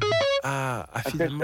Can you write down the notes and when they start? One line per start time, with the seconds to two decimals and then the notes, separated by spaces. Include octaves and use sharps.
0.02 G#4
0.12 E5
0.21 C#5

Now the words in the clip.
à, à cette, finalement.